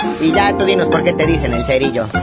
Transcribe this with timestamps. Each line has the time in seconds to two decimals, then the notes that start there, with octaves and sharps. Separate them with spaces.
0.07 G2 A#3 D4
0.27 G3 C4 F4
0.47 D3 D4 G4
0.66 G2 F4 A#4
0.86 F2 D4 G4
1.06 G3
1.26 D3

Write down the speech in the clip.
Y ya tú dinos por qué te dicen el cerillo.